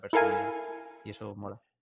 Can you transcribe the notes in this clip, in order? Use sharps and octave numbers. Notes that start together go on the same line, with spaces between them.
E4 A4 A#4 F5 G#5